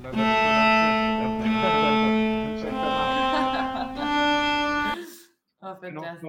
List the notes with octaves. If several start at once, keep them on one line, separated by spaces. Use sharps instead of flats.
A3
A3
C4
D4